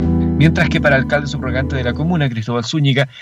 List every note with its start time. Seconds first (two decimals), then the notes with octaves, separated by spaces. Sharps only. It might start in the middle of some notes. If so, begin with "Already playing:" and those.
Already playing: E2 E3 G3 B3
0.56 D2 D3 B3
1.33 E2 D3 B3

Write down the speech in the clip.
Mientras que para el alcalde subrogante de la comuna, Cristóbal Zúñiga,